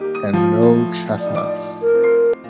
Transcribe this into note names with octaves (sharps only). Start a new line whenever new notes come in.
F3
D5
A#4